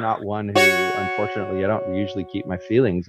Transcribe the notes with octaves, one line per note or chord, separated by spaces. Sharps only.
F#4 C#5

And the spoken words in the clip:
not one who, unfortunately, I don't usually keep my feelings